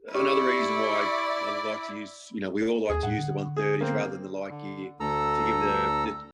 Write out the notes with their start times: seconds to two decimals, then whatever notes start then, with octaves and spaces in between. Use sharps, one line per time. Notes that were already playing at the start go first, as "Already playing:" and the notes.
0.15 E4 G4 D5 C#6
2.89 D#2 G#4
3.03 A2 F#5
3.18 D3
3.57 G#4
3.81 A#3 C4
4.50 D3
5.00 D2 A4 A#5 E6